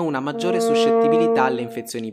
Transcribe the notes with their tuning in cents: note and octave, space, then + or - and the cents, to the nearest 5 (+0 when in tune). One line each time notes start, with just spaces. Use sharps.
A#3 -30